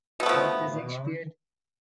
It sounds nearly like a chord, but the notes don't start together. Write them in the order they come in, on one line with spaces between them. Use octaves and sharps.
B2 B3 A3 F3